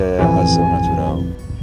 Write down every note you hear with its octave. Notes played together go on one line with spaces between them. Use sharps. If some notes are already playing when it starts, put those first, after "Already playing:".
A1 F2 C3 E3 G#5